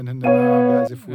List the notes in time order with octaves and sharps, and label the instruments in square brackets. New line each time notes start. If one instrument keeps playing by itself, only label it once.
[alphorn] B3 [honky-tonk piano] C#5 F5 D#7